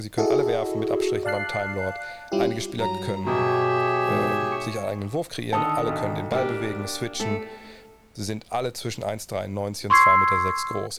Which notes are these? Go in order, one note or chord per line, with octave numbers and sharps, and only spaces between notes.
E4 F#4 G#4 A4 D#5
D5 F5 A5 F#6 C7
G3 C#4 E4 F4 G4
G2 F#3 A#5
B2 G4 G#4 C#5 E5
G#2
C#6
D3 D#3 A4 D#6
B1
A#3 D4 G4
A3 A4
C6 C#6 E6 G#6 C7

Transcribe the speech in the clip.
Sie können alle werfen mit Abstrichen beim Time Lord. Einige Spieler können äh, sich einen eigenen Wurf kreieren. Alle können den Ball bewegen, switchen. Sie sind alle zwischen 1,93 und 2,6 Meter groß.